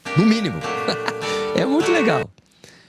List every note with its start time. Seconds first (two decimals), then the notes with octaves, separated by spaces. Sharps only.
0.05 A#3 D4 G4 A#4
0.61 A#2 F#3 A3 D4 G4
1.21 G3 D4 A4 D5
1.80 F#3 A3 D4 F#4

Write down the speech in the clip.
No mínimo. é muito legal.